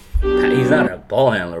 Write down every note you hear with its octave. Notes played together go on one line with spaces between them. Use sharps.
F#3 B3 D4 G4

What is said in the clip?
he's not a ball handler.